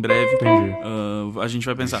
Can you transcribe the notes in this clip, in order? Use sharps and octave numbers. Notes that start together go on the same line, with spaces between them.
C5
E4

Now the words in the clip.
breve. Entendi. Ah, a gente vai pensar.